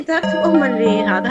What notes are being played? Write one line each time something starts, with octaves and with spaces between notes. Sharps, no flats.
G3 D#5
D4
G3